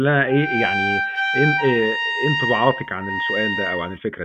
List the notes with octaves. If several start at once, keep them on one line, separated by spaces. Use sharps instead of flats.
G5
G5
A#5
A#5